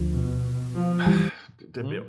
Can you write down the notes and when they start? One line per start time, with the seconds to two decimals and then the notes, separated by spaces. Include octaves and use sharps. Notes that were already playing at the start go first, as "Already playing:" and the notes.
Already playing: D2 D3 F3
0.13 B2
0.75 F3
1.06 E3 G3